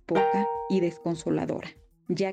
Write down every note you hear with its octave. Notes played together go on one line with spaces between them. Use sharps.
A#4 G5 A#5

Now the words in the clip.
poca y desconsoladora, ya